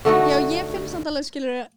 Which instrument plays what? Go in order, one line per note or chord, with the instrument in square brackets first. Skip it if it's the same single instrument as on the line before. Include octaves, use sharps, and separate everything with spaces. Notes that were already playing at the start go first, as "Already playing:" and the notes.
[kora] D3 A3 D#4 F#4